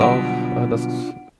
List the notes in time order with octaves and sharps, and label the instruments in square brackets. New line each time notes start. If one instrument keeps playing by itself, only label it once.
[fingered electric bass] B2 [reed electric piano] D3 F#3 G3 [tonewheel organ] D4 F4 [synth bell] F#5 D7